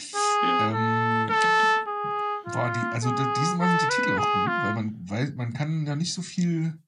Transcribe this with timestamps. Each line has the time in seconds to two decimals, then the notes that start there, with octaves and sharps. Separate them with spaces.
0.16 G#4
0.74 A4
1.30 A4
1.88 G#4
2.46 F4
3.03 G#4
3.60 A4
3.89 B4
4.18 G#4
4.47 F4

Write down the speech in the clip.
ja. ähm, war die, also diesen Mal sind die Titel auch gut, weil man, weil man kann ja nicht so viel.